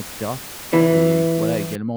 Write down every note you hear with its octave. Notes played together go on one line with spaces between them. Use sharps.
E3